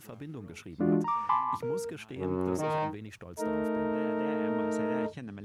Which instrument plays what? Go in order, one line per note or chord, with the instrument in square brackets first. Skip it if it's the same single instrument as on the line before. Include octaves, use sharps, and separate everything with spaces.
[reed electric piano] E3 G#3 D4 F4 F#4
A#5 D6
G#5 A5 B5 C6 D6
A#4
[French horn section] F#2
D#3
[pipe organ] A3 D#4 A#4